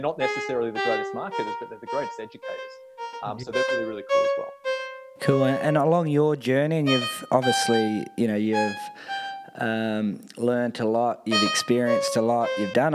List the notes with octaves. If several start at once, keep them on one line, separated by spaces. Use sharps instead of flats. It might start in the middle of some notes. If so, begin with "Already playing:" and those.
G#4
G4
A#4
A#4
C5
A#4
C5
C#5
C5
C#5
D#5
G5
G#5
G5
D#5
C#5
C5